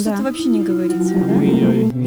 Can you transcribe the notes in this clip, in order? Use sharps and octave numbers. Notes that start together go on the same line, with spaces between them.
D#4
E4
F4
E4
F4
F#3 F#4
G3 G4
A3 A4
A#3 A#4
A3 A4